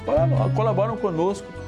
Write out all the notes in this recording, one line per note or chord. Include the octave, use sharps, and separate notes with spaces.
C3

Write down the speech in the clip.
colaboram, colaboram conosco